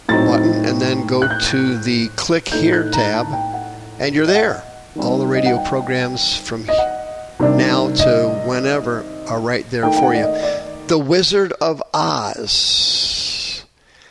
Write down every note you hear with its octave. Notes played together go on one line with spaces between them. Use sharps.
A2 F#3 C4 D#4 A6
F#6
G6
A2 A3 D#4 G6
F#6
A#5
A5
G5
F#5
D#5
F#5
D#3 G3 C4
D#5
F#5
G5
D#5
F#5
C3 D#3 G3 D4
D#5
D#3 A3 D#4 G5
G5
F#5
D5
D#5
D5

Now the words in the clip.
button and then go to the click here tab and you're there. All the radio programs from now to whenever are right there for you. The Wizard of Oz.